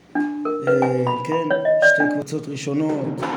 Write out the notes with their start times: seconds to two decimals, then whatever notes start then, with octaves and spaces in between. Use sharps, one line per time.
0.15 D4
0.45 A#4
0.67 B4
0.82 G#5
1.07 B5
1.32 B5
1.50 C#5
1.65 D#5
1.82 D5
2.00 D4